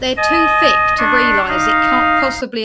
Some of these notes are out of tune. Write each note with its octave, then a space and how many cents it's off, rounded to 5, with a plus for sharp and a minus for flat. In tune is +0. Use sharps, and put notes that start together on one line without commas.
D#5 +0 G#5 +45
D4 +0 C#6 -35
D#4 +0 F5 +0